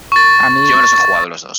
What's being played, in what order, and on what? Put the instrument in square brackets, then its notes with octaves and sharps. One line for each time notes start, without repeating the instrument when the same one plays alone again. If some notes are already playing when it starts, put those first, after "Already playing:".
[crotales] C#6 A6